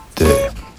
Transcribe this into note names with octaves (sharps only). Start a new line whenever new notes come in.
C#5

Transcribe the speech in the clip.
て